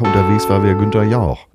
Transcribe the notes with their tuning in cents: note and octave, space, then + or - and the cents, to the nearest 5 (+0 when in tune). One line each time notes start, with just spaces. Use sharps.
C#4 +0 F#4 -20 A4 +0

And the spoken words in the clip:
unterwegs war, wäre Günther Jauch.